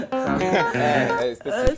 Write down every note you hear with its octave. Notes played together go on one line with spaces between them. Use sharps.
C4
C#2
F#3
A#4
B2
C3
A#4